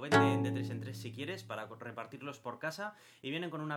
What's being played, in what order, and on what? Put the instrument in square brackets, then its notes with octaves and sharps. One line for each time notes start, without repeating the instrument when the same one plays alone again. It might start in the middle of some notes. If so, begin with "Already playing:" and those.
[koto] A2 F#3 C#4